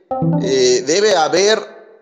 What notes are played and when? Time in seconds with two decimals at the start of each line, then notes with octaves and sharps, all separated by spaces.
0.11 C4
0.22 E3
0.33 D4
0.44 G3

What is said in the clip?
eh, debe haber,